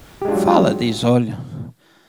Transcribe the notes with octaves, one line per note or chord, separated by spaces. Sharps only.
F#3 G#3 D4 F4 G4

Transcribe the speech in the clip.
fala, diz: olha,